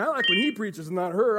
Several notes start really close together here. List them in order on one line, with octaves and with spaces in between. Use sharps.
A#6 G7 F7 D7